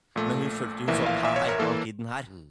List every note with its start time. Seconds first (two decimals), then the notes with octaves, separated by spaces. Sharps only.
0.15 A#1 A#2 A3
0.88 A#1 A2 E3 A#3 E5
1.06 F5
1.25 E5
1.36 C#5
1.48 A#4
1.59 E3 A#3 A4